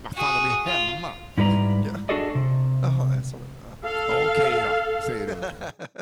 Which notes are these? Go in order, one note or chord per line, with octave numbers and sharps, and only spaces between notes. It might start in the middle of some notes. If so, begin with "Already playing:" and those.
F#4 G#4
F4
G#2 G3 E4 B4 D5 A#5
D4 F#4 G#4 A4 D5 D#5
C3
A4 F5